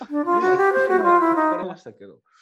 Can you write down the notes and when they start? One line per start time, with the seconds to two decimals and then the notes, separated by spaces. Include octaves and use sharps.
0.10 D4
0.25 F4
0.41 F#4
0.57 G4
0.73 C5
0.89 F#4
0.99 E4
1.04 F4
1.20 E4
1.36 D#4